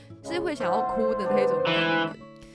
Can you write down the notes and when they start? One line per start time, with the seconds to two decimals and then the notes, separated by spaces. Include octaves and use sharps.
0.24 C#3 G#3
0.60 G#2 C5 E5 F#5
1.24 B3 D4 B4
1.67 E3